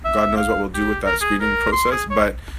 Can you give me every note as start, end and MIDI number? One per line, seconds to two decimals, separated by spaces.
0.05 0.35 76
0.37 0.61 77
0.74 0.99 67
1.05 1.16 70
1.21 1.35 68
1.41 1.72 70
1.72 1.91 84
1.91 2.04 68
2.10 2.21 73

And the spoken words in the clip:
God knows what we'll do with that screening process, but